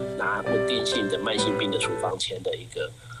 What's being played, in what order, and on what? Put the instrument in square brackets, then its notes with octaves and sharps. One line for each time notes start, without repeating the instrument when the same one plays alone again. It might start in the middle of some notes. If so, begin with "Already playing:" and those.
Already playing: [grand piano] C3 G3 D5
C3 G3 D5
C5
A2 G3 B4
A4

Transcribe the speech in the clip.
拿稳定性的慢性病的处方签的一个。